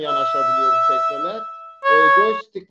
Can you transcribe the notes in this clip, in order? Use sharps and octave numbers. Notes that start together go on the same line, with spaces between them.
E5
C#5